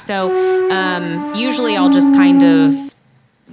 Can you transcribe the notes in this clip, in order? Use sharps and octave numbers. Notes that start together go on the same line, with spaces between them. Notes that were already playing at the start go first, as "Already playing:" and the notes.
F#4
D4
C#4